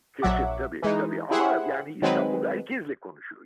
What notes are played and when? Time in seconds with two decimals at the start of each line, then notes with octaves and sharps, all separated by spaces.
0.22 A#1 F#3 E5 F#5 D6
0.82 E3 G#3 D#4
1.31 E4 G4 G#4 C5 E5 F#5
2.02 D#3 F#3 G#3 C4 B4